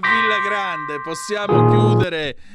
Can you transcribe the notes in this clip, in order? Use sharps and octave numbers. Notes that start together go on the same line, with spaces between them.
C6 D6 G6 A#6 B6
A#2 D#3 F4 G#4